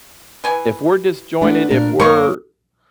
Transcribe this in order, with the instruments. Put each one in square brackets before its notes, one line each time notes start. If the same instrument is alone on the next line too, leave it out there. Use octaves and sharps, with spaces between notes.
[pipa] E3 G#5
[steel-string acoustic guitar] A3 B3 D4
A#2 D4 A#4
[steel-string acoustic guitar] F#2 A#3 A#4 [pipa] C#5 C#6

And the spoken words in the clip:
If we're disjointed, if we're